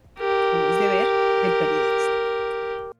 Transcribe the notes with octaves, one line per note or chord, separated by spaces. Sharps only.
G4 A#4